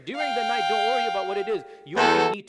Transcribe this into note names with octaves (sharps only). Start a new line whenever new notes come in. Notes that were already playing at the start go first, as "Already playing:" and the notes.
F5 G5
E2 F#4 A4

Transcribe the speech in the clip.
During the night, don't worry about what it is. You, you need